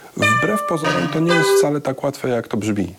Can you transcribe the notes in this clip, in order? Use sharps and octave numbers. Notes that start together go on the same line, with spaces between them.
D5
C#3
G4 B4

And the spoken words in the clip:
wbrew pozorom to nie jest wcale tak łatwe, jak to brzmi.